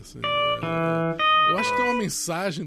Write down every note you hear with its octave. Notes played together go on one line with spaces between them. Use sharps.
D5
E3
D#5
B4